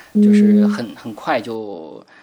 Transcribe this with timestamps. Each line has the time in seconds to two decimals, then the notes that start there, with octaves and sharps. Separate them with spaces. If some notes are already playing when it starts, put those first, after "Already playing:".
0.16 G#3